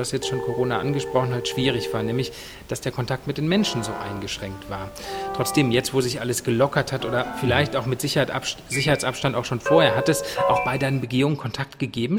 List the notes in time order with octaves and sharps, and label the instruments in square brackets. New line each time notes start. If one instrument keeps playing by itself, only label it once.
[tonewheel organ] G4 A#4 A5
[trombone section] A#1 A2 G#3 F4 B4
D4
F3 G3 G4
[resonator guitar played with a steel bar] A#3 E4 F#4 G#4 C#5
A3 C4 B4 F5 F#5
E4 D5 E5
[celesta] B6 C#7 D7
G#4 A#4 C#5 C6 G6 E7
B4 C#5 D#5 F#5 B5 C6
D7 E7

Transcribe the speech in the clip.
hast jetzt schon Corona angesprochen, halt schwierig war, nämlich, dass der Kontakt mit den Menschen so eingeschränkt war. Trotzdem, jetzt, wo sich alles gelockert hat oder vielleicht auch mit Sicherheit, Sicherheitsabstand auch schon vorher, hat es auch bei deinen Begehungen Kontakt gegeben?